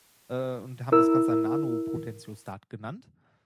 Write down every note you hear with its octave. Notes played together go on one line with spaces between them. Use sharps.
E4 A#4 E6